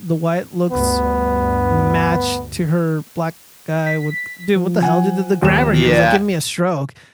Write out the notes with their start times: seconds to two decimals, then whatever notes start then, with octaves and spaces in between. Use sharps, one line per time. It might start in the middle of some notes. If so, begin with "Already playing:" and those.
0.71 D2 G2 B3
3.86 B6
4.56 F3
4.82 F#5 G#5
5.42 D#2 E7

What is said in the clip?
The white looks match to her black guy. Would dude, what the hell, Did The, the grammar here is like giving me a stroke.